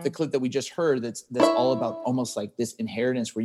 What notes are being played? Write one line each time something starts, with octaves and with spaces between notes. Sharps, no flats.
E4 C#5 E5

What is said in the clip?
the clip that we just heard that's that's all about almost like this inheritance where